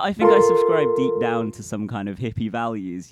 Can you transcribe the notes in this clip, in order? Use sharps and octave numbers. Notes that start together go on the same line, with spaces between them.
F4 A4 A#4 C6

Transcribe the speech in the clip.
I think I subscribe deep down to some kind of hippie values.